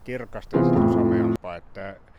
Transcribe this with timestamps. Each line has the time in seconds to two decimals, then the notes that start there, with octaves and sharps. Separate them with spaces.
0.53 C3 E3 B3 C4 F4 G#4
0.75 F2 A2